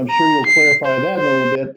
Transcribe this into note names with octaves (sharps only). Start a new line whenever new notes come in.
A#5
C7
C5
C5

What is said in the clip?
I'm sure you'll clarify that in a little bit.